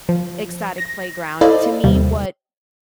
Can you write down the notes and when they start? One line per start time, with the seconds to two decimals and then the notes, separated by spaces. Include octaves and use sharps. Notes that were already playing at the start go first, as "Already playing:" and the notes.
0.09 F3
0.78 A#6
1.41 E4 A4 C5 D5 D#5 F5
1.84 D#2 C3 G3